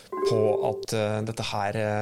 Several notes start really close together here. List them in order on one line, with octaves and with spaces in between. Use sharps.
F#4 D4 G4 A4